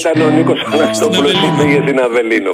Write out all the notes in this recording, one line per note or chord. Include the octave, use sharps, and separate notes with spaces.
C3 E3 G3 G#3 C4 D4
A2 E5
D3 E3 G#3 D#4 G5 B5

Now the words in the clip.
ήταν ο Νίκος Αναστόπουλος που Αβελίνο. πήγε στην Αβελίνο.